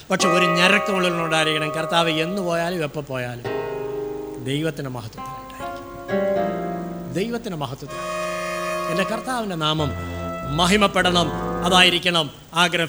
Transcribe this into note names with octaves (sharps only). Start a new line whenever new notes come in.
G4 C#5 D#5
C3 D#3 G#4
C4
C#4 F4
G3 G#3 F#4 C#5
F3 A#3 D#4 E4
F3 C#5 D#5
F2 E5
A#1
A1 F2 F3 B3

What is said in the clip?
പക്ഷെ ഒരു ഞരക്കമുള്ളിലുണ്ടായിരിക്കണം കർത്താവ് എന്ന് പോയാലും എപ്പോൾ പോയാലും ദൈവത്തിന്റെ മഹത്വത്തിനായിട്ടായിരിക്കും. ദൈവത്തിന്റെ മഹത്വത്തിനായിരിക്കും. എന്റെ കർത്താവിന്റെ നാമം മഹിമപ്പെടണം. അതായിരിക്കണം ആഗ്രഹം.